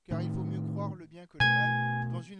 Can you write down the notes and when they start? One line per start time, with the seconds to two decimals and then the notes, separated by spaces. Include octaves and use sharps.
0.11 A2 D#3
1.40 B2 A3 G#5 G#6